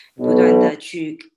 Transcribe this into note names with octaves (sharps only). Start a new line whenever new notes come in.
B1 B2